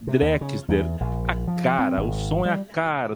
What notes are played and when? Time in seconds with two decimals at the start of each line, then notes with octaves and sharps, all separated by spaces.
0.07 C3
0.22 D#2
0.41 C#3
0.68 E2
1.00 A#1
1.47 F3
1.79 C4
1.97 G#1
2.45 G3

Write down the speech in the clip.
Drexler, a cara, o som é a cara